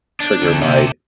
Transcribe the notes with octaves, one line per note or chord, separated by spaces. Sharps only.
D4
D2
C3